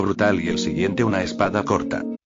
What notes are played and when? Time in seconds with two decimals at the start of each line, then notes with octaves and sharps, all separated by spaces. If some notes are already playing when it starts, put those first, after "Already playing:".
0.15 A#2 F#3 A#3 D#4
0.46 F#3 A#3 D#4 A#4
0.76 C#3 F3 A3 C4
1.07 A#3 D#4 A#4 D#5
1.37 C#3 A3 D#4 A4
1.69 A#3 C#4 A4 C5
1.99 A#3 D#4 A4 D#5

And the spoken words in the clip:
brutal y el siguiente una espada corta.